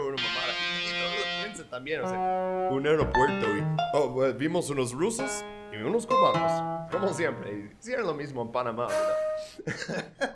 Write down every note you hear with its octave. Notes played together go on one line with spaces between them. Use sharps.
F3
F#3
B1
A5
G3
A4
D#3
F5
G#3
C5
E3
A#2
D#5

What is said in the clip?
una mamada. Y, y toda la prensa también, o sea, un aeropuerto y oh, vimos unos rusos y unos cubanos. Como siempre. Era lo mismo en Panamá, ¿verdad?